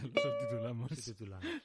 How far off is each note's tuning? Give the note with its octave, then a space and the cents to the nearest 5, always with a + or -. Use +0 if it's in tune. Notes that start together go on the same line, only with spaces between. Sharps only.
D5 -40